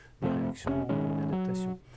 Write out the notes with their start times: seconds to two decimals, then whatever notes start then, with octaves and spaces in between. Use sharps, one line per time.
0.22 C3 F3 A3 C4
0.64 F1 A2 C#4
0.89 D#3 G#3 C#4
1.33 F#3